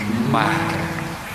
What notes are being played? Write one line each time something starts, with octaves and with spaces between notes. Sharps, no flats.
A#2
B2
C#3
D3
E3